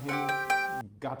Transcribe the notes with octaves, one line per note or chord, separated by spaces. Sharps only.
C4 E4 G4 F#5
G5
G5